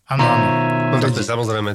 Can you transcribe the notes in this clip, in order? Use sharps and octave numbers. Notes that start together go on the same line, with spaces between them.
B2 D#3 F4 C5 C#5 E5 G#5 A#5